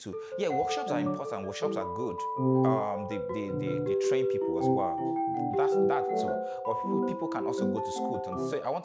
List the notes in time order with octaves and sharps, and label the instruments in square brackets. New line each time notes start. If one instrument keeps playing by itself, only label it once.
[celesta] A4
C5
F#5
A4
[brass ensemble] D3 F#3 [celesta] D5
[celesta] D6
A4
D5
[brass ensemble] E3 G3 [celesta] A4
[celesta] B5
A4
B5
[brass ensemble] C3 [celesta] A4
[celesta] G5
A4
C5
B4
F#4
[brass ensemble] B2 D3 [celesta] B4
[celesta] B4
G4
G4
B4
E4
[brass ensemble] C3 [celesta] G5
[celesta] G5
[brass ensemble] C3 E3 [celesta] E4
[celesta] G5
[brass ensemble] B2 D3 [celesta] F#5
[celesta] G4
[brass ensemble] E3 G3 [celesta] B4
[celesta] F#5
[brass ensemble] F#3 A3 [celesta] F#5
[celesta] C5
C5
B5
[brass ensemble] G3 B3 [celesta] E4
[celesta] C5
E4
G4
[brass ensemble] G3 B3 [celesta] C5
[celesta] A5
[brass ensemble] A3 C4 [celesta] F#5
[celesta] C5
[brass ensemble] C3 E3 [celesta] D6
[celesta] D5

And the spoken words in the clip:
to yeah, workshops are important, workshops are good. Um they, they, they, they train people as well. That's that too. But people, people can also go to school to say I want